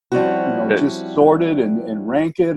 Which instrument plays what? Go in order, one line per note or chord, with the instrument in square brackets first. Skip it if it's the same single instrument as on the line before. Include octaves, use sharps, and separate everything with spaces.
[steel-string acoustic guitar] F3 G3 C4 C#4 E4 F#4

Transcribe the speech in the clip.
you know It- just sort it and, and rank it